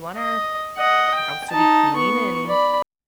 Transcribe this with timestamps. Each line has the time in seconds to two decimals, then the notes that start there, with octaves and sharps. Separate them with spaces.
0.17 D#5
0.77 D#5 F#5
1.14 G5
1.50 D#4 A5
1.95 B3 C#6
2.47 D5 B5